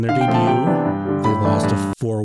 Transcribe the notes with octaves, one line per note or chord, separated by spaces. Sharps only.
D3 F5
G5
F3 A3 C4
A5
C3 G5
E3 B3 D4
G2
D3 G3
A2 B5
E3 A3 D4
G2